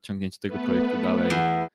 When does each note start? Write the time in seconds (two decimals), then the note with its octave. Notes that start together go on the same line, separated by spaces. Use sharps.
0.47 A3 B3 B4
1.30 E2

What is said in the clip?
ciągnięcie tego projektu dalej